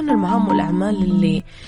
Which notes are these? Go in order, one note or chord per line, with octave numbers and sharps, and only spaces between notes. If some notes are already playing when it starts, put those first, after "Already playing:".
D4 A5
G3 A#5
D4 A#5
D4
G3
G3